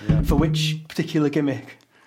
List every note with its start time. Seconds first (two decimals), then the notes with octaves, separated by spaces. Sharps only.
0.09 D#3
0.19 C#4
0.28 B3
0.38 D#3